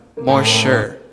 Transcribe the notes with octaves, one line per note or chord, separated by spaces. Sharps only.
A#3
A2 C4
A#3
D4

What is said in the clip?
more sure,